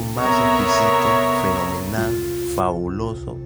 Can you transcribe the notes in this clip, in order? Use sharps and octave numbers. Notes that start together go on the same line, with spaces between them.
B3 A#4 C#5 E5 A#5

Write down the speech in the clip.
más exquisito, fenomenal, fabuloso,